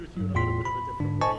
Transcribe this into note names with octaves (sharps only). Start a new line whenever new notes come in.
G2 F#3
E2 A2 F4 C6 B6
B5
G#2 D3 D4
C5 D#5 G#5 A5 C#6